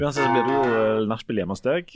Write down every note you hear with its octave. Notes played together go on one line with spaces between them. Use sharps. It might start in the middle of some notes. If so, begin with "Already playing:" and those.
A#2
A#2
C3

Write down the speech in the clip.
Uansett så blir det jo uh, nachspiel hjemme hos deg.